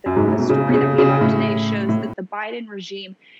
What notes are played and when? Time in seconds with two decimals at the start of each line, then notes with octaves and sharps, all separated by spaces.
0.06 F#2
0.17 G#2
0.28 A2
0.39 B2
0.49 C#3
0.69 B2
0.74 C#3
0.98 C#3
1.21 A2
1.89 A2